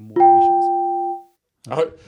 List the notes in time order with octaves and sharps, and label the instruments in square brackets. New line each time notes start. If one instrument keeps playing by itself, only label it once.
[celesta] F4 G5